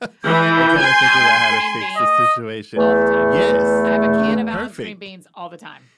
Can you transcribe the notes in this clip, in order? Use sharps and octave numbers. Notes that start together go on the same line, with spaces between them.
E3 G6
G#5 C6
D#5
E2 A3